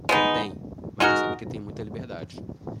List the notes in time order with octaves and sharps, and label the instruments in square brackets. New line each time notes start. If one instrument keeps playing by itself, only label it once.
[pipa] G#3 B3 D#4
G#3 D#4 F#4 A#4